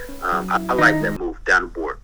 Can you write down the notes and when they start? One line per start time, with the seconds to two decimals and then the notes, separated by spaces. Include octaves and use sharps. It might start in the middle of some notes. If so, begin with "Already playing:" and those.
Already playing: B4
0.09 C#4
0.32 F#3
0.56 E4
0.79 D#3 D#4
1.01 G#3